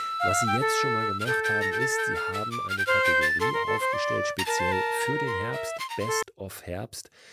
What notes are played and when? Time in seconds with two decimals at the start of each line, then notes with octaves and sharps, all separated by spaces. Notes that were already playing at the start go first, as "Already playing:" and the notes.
Already playing: E6
0.20 F5
0.29 E5
0.33 F5
0.47 G5
0.60 A4
1.20 F6
1.27 A4 G6
1.44 G6
1.62 A#6
1.72 G6
1.81 A6
1.98 G6
2.15 F6
2.33 E6
2.52 D6
2.70 F6
2.78 G6
2.87 C5 F6
3.04 G6
3.22 A6
3.40 A4 C6
3.53 A#4
3.67 A4
3.80 C5
3.93 D5
4.39 A#5
4.46 A#4 A5
4.59 C5
4.72 A#4
5.00 A#5
5.27 C6
5.53 E5
5.80 C6
5.90 A#5
6.00 C6
6.07 A4